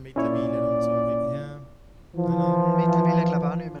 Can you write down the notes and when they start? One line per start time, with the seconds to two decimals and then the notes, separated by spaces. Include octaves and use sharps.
0.16 A#2 C#4 E4 C#5 D5
2.15 E3 F3